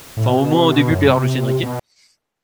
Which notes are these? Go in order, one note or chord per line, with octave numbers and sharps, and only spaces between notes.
A2
C3
B2
C3
B2
F#2
C3
B2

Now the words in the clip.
Enfin, au moins au début de l'ère Lucien Riquet.